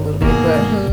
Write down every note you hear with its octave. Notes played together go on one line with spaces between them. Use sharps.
B2 D#3 A#3 G#4